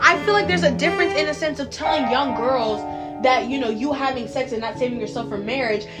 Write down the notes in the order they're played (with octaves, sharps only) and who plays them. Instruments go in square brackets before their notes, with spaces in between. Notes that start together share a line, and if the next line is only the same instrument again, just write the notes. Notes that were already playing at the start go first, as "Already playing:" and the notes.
[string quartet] D4
F2
G4
[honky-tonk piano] D#5 F5 G5 A5 A#5 C#7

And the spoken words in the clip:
I feel like there's a difference in the sense of telling young girls that you know you having sex and not saving yourself for marriage.